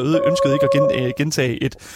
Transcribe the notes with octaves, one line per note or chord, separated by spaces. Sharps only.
C#5